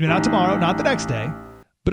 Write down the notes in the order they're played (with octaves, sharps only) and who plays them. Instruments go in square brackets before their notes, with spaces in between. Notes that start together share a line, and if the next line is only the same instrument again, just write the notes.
[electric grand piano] A1 D#4 G4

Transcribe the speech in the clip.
me, not tomorrow, not the next day, but